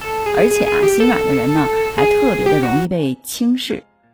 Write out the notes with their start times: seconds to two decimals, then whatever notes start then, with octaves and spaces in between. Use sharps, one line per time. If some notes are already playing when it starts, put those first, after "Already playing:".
0.01 A4
0.26 G#4
0.51 G#4
0.66 G#4
0.83 G4
1.00 A4
1.98 G#4
2.46 G4
2.63 F#4